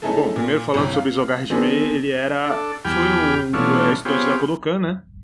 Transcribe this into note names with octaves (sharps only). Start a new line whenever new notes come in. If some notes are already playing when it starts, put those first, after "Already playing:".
A3 C#4 D#4 E4 G#4 A4
A#2
G1 C2
F5
D#3 B3 C4 D4 G#4
D4 A4
E2 G4 G5 G#5 B5 F6
B2 E3 A3 C#4 D4 F4
B3 C4 F4 G4 G#4 C#5